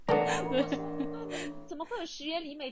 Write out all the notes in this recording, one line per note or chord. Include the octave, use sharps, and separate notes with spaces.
A1 B3 D4 A4 A#4 D5 F#5 A#5